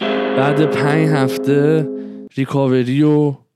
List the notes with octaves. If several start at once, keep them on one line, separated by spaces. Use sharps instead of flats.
G#3 C4 G4 G#4 C5 E5